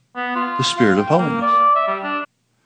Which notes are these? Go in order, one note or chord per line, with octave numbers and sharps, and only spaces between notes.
B3
F4
F5
G5
A#3
D5
E5
G3
D4